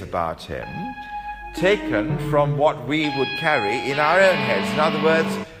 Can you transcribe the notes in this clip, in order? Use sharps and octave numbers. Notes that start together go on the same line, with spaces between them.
G#5
D#4
D3
G#5
G#3
G2 A3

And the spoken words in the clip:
about him taken from what we would carry in our own heads. In other words,